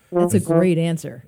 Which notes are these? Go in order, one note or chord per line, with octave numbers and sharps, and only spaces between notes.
F3
E3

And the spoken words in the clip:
That's a great answer.